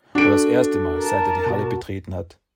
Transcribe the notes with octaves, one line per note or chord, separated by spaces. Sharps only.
D4 F#4 A4 D7
A#4 A5
B2 F#4